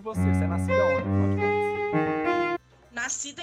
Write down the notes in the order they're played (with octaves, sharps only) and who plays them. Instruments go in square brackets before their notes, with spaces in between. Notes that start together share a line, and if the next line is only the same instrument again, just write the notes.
[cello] F#2
C5
G2
G#4
D#3
F4